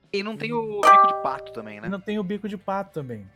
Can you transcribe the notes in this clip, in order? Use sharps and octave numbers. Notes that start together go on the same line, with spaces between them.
G4 D5 D#5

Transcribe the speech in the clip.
E não tem o bico de pato também, né? E não tem o bico de pato também.